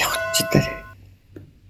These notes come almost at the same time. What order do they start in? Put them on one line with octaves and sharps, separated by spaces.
F#6 C6 E5